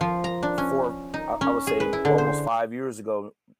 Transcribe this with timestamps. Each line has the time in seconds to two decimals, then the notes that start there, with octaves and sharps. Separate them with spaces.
0.01 F3
0.24 A#5
0.43 D4
0.58 C#4
1.14 D#4
1.41 C#4
1.67 G#4
1.80 B4
1.93 E4
2.05 D3
2.18 C5